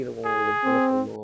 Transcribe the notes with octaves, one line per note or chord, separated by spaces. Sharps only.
G#4
C4